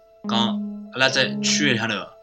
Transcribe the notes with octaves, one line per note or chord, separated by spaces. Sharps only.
G#3
C#3 G#3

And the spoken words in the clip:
讲阿拉在区域里向头